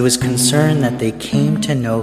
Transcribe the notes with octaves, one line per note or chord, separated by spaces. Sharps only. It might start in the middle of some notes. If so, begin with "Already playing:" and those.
C3 B3
G#3 A3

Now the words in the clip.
was concerned that they came to know